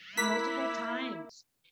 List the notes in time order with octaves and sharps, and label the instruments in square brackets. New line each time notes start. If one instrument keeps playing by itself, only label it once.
[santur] A#3 [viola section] E4 [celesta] B5 D6 F#6 [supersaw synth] B6